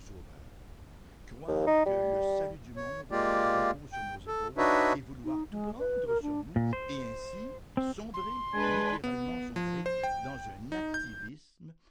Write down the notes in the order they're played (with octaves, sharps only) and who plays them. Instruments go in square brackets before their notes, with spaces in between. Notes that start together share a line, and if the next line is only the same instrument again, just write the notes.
[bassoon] D#2
D#4
G3
[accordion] C#5
G#3 A#3 F4 G4 D5
G5
A4
D4 D#4 F#4 B4 C#5 E5
[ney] D#4
G#3
B4
A#4
D4
[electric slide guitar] A#2
C5
C4
[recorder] C6
[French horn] G#3 [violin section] D4 B4 [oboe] G#5
[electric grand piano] B3
F3
C5
G5
D#4
G6